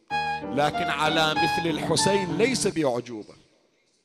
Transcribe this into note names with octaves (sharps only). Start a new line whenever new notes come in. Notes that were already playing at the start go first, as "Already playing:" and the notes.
D#2 G#5
D#3 G3 B3 D4
D#2 F5
D#3 G3 B3 D4 F#5
E1 G#5
D2 D3 F#3 A3
E1 A5
D2 D3 F#3 A3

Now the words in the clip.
لكن على مثل الحسين ليس بأعجوبة